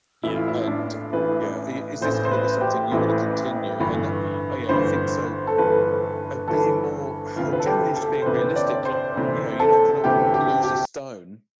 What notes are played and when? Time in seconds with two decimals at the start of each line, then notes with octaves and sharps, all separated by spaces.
0.23 A1 A2 E3 E4
0.36 F4
0.48 E4
0.68 D4
1.12 A1 A2 E3 B4
2.01 A1 A2 E3 C5
2.25 C5
2.31 B4
2.61 G4
2.92 A1 A2 E3
3.80 G1 G2 E3
4.69 G1 G2 E3 C5
5.47 A4
5.58 G1 G2 E3 B4
6.48 G1 G2 E3 A4
7.36 D2 C3 E3 F4
7.53 B4
7.60 A4
7.67 G4
7.96 A4
8.22 C5
8.26 D2 C3 E3 B4
8.56 D5
8.85 C5
9.15 D2 C3 E3
9.60 A4
10.04 D2 C3 E3 G4
10.34 G4
10.63 G4